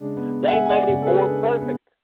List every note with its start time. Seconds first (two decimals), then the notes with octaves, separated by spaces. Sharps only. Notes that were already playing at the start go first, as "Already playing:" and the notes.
Already playing: C#3 G#3 D4
0.17 B3
0.48 F#5
0.52 G#3 E5 G#5
0.66 G#5
0.70 D5 F#5
0.89 C#3
1.02 A4
1.07 G#4 B4
1.26 D4
1.61 B3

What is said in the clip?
They made it more perfect.